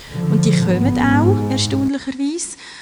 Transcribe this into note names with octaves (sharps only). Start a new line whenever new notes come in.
D3 F3
G#1 B3
G#2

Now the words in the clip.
Und die kommen auch, erstaunlicherweise.